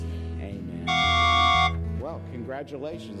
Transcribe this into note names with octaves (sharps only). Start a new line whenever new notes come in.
F5 F#5 C#6 D6